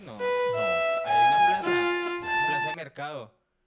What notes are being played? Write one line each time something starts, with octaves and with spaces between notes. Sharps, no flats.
B4
E5
G#5
F4
A5